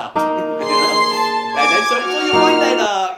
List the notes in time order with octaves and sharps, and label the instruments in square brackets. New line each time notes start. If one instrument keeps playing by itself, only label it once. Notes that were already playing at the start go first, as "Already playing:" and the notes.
[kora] A#3 D#4 A#4
[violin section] G#4 C6 C7
A5
G#5 D6 G#6
F#4 F#5 F6
[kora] A#3 D#4 F4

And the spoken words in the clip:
up. you know, and then so, so you find that uh,